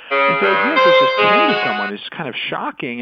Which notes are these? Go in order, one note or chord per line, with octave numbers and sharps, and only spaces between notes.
C#3
G2
C5
G#3
F#4